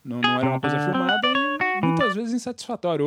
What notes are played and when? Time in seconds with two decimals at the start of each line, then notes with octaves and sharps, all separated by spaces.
0.24 G#4
0.43 C3
0.64 D3
0.94 C4
1.09 F#5
1.24 D5
1.35 C#5
1.61 F#4
1.83 E3
2.01 D5